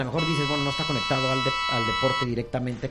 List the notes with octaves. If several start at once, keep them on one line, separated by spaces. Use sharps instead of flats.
B5 C#6 E6